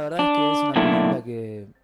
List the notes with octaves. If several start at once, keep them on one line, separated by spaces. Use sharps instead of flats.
D4
F#2 B2 A3 A#3 D4 E4